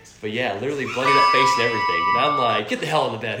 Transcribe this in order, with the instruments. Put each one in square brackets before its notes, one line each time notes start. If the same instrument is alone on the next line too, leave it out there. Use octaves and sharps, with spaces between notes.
[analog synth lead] B5 [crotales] D6 C#7